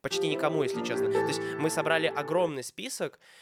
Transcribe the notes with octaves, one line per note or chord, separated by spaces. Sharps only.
F3 G4
C4 E4
C3
F3 A#3 D4
A2 G4
E3 A4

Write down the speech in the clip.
Почти никому, если честно. То есть мы собрали огромный список,